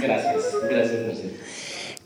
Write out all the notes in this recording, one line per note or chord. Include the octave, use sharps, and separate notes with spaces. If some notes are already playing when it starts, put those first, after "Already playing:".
F5
A4
B4
G#4
C#5